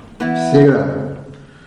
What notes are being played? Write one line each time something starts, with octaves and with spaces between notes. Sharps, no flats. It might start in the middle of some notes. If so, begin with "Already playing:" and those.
E3 B3 E4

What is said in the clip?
Всегда.